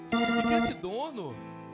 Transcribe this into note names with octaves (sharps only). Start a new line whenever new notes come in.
A#3 F5
A#3
A#3